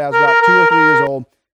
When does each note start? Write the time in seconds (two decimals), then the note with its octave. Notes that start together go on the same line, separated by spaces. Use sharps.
0.13 A#4
0.27 A#4
0.42 A#4
0.71 A#4